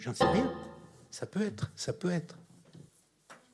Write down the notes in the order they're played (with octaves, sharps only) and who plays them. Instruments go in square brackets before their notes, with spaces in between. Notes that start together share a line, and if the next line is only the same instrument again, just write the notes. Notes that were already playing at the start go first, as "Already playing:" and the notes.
[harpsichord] B1 E2 A2 F4 G#4 A5